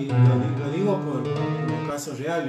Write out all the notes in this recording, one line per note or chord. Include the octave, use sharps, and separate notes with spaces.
B2
G#2
D3
D3
D#3
D#3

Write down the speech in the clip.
y lo, di- lo digo por, por un caso real.